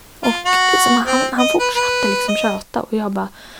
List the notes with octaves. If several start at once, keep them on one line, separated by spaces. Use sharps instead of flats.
F4
F#4
C4
D#5
B4
B4
D#5